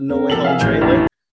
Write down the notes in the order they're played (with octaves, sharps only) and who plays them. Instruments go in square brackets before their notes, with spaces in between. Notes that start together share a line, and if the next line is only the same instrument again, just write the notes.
[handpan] C4 A#4
[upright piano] C3 A4 F#7 [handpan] E3 F3
[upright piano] G#4 E5 F5
[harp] A1 [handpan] A3 [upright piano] F6 G6
[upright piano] A#1 F2 C3 [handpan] B3 C#4 D4